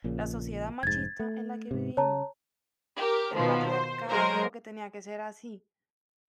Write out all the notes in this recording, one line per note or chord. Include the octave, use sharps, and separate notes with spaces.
A#1 A#2 C#3
F1 G#2 G#6 A6
A3
G#2 C3
C#3 C#5 A5 A#5
G4 A#4
B2 D#3 F3 B3
C5
F#3 G#3 A#4 C5